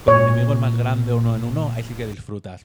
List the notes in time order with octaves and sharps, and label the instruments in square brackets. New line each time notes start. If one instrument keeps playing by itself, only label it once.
[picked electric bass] A#2 [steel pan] C#5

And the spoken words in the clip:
con enemigos más grandes uno en uno, ahí sí que disfrutas.